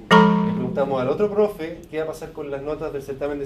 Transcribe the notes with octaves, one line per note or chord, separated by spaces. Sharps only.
F3 G#3 A4 A#5 B5 C#6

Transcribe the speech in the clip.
Le preguntamos al otro profe qué va a pasar con las notas del certamen de